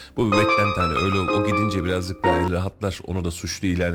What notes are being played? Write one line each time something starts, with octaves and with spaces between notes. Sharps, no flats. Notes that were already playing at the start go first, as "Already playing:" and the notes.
E4 A4 C5 D#6
D6
D#6
E6
D#6
D#6
D#4 G#4 C5 D#6
D6
C#4 F4 A4 C#5 A#5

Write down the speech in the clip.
Bu bir beklenti hani öyle o gidince birazcık daha el rahatlar onu da suçlu ilan